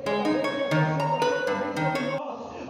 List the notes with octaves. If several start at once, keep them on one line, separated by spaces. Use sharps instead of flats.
G#3
D#4
C#5
D#3
A#5
B4
G2
D#3
C#5